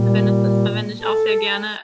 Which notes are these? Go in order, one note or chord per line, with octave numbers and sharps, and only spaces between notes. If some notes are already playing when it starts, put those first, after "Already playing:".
Already playing: A#2 G3
A4